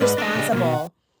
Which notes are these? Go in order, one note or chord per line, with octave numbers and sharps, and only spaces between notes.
G#2 B4 D5 D#5
A3 D4 D#5
C#3 G3
C2 B2 A#3
F#5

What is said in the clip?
responsible